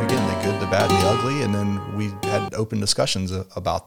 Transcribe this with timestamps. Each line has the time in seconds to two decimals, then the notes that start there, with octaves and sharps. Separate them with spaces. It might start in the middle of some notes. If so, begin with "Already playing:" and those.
Already playing: A#2 A#3 C#4
0.09 G4
0.17 E4
0.43 G4
0.80 G#4
0.90 G4
1.00 G#4
2.23 G4